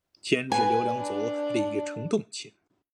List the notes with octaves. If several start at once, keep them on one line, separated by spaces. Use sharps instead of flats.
B4 G#5
D4